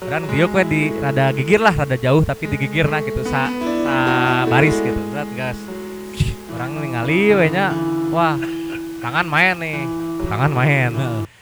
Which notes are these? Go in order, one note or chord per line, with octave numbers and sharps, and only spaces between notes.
F#3
F#3
G#3
E4
A3
G#3
A3
B3
B3
E4
D4
E4
F#4
E4
A3
G#3
F#3
E3
E3
C#3
D3
E3
E3
E3
F#3
E3
D3
E3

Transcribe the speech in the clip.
Urang dieu kue di rada gigir lah, rada jauh tapi digigirna gitu sa sa baris gitu. Set gas. Orang ningali we nya wah, tangan main nih. Tangan main.